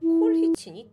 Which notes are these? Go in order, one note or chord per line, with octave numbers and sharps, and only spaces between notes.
E4